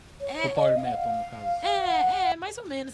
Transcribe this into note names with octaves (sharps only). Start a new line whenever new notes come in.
C#5
C#5
D#5
F5
F#5
F5
F5
F#5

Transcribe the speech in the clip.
É, O Power Metal, no caso. É, é, mais ou menos.